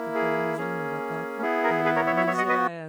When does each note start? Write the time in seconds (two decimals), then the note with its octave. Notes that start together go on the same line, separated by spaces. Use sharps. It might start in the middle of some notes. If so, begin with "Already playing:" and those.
Already playing: A#3 E4
0.15 G#4
0.57 A#3 C#4 G#4
1.42 B3 E4 G#4
1.64 A#4
1.85 G#4 B4
1.96 A#4 C#5
2.07 C#5 E5
2.17 C#5 E5
2.27 B3 C#5 E5
2.32 F#4
2.38 D#5 F#5
2.49 B4 D#5